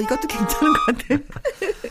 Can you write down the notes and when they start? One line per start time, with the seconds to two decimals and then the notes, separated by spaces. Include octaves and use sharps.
0.03 A4
0.29 A#3 G#4
0.63 D6 D#6